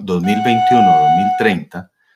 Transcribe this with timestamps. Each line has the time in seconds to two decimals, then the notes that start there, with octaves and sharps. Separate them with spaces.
0.25 F#5